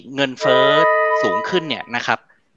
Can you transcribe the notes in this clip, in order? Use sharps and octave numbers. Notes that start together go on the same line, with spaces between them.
A4 D#5 B5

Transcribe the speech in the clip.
เงินเฟ้อสูงขึ้นเนี่ยนะครับ